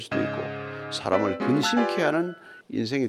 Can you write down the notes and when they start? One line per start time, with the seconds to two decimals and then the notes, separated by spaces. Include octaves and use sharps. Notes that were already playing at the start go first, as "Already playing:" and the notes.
0.11 G#2 C#3 D#5 G#6 E7
1.12 C4 B4 D5 E6 B6
1.40 G#3 B3 C#4 F4 F#4 G#4
1.62 F5 A5 E6 F#6 G#6
1.77 F4 G4 B4 D5 F5 G#5
2.06 F#6